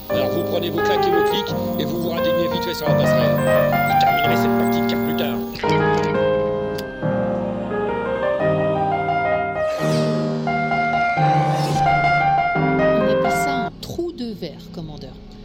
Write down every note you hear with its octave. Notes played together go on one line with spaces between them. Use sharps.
G#2 G3 C4 D5
G#4
G4
G#4
A#4
G2 F3 A#3
C5
A#4
G2 D3 F3 A#3 D5
D#5
D5
C5
D#5
D5
F5
G5
F5
A#2 G3 A#3
G2 D#3 G#3 A#4
G#4
A#4
C5
C2 A#2 F3 C4
G#4
A#4
C5
C5
D5
G2 D#3 G3 C4 D#5
D#5
G5
F5
F5
D#5
F5
D#5
D#2 D#3 G3 A#3 D#5
F5
F5
F5
D#2 D3 F3 G5
G5
F5
F5
G5
F5
F2 D#3 G3 F5
D#5
C5
F5